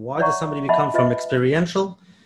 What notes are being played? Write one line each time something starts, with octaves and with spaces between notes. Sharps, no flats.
C#5 D5 E5 F#5 A#5 C#6
D#5 E5 F#5 A5 B5
F4 B4 D#5 E5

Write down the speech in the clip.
Why does somebody become from experiential